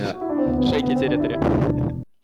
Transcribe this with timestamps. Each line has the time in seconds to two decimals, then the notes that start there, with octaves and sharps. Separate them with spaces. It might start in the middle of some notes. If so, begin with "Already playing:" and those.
0.13 F#4
0.21 E4
0.29 D4
0.38 C4
0.45 D2 B3
0.58 B3
0.64 C3
0.70 C4
0.83 D3 B3
0.96 C4
1.02 G1
1.07 D4
1.20 C3 E4
1.33 E4
1.38 D2
1.45 D4
1.57 E1 D4
1.76 E1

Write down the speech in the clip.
Yeah. Shaky territory.